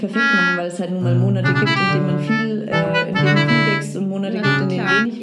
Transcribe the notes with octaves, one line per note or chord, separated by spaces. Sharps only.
C#4
B2
C#3 D4
D4
E4
G4
D3
A4
E3 A4
B4
D3 A4
F#4
E4
E4
C#3 D4
C#4